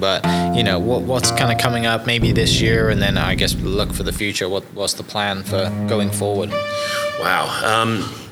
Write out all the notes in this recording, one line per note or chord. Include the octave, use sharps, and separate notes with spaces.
F2
A#2
D#1 A#1 C3 E3
G#2
D5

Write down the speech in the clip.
But you know, what what's kind of coming up maybe this year, and then I guess look for the future. What what's the plan for going forward? Wow. Um,